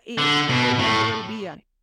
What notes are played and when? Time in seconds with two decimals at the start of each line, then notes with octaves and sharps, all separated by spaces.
0.18 D3
0.50 B2
0.79 A2